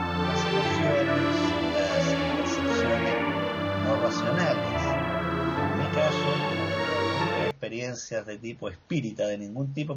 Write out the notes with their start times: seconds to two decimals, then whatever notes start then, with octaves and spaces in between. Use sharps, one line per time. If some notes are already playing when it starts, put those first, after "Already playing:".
Already playing: F2 D3 F3 A4 A5
0.23 G4 G5
0.64 G2 F3 E4 E5
1.05 D4 D5
1.46 E2 E3
1.87 C#4 C#5
2.28 F2 E3
2.68 A#3 A#4
3.09 G2 E3 D4 D5
3.50 D4 D5
3.91 A2 F3
4.32 D4 D5
4.73 E2 C#3 F3 E4 E5
5.14 E4 E5
5.55 G2 D3 F3 A4 A5
5.96 C#5 C#6
6.36 G2 E3 C#5 C#6
6.77 A#4 A#5
7.18 G2 F3 A4 A5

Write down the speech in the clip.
las emociones, las eh, percepciones no racionales. En mi caso, yo no he tenido nunca experiencias de tipo espírita, de ningún tipo,